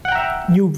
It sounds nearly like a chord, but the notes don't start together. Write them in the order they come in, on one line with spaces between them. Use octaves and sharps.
F#5 G5 A#5 E5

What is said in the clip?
New